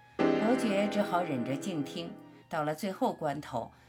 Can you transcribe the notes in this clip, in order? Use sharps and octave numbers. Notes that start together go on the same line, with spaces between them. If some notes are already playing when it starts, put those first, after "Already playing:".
E3 G#3 C4 D4 G4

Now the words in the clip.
伯爵只好忍着静听。到了最后关头，